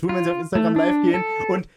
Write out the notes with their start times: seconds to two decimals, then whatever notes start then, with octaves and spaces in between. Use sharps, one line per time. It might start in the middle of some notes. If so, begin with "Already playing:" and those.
0.09 F4
0.55 A3
0.76 D4
1.14 A4